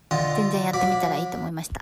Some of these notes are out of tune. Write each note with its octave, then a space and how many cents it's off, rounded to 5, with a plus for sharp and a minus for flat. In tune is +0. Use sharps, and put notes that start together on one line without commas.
D3 +0 F4 +0 D#5 +10
F#3 -35 B5 +0 D6 +0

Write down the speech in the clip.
全然やってみたらいいと思いました。